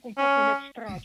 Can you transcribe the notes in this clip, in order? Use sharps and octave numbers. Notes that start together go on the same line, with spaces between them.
C#4